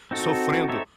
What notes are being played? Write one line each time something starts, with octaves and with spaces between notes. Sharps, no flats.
C4 D#4 F#4 A4
C4 D#4 A4 C#5 E5